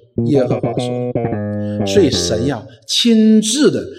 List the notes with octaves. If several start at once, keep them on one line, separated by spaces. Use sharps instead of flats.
A#2
B2
B2
A#2
B2
A#2
A2
G#2
G2
F#2
F2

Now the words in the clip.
耶和华说的。所以，神要亲自的